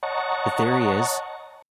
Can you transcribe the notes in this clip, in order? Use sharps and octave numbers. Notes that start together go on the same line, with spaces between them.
C#5 D#5 F#5 A5 A#5 C#6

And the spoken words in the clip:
The theory is